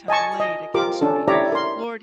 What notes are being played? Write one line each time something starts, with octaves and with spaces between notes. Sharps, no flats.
D#5 G#5 A5 C#6
D#5
F4 G4 A#4 D6
C#4 D4 A4
E4 G4 C#5 D5 E5 A#5
A#4 C6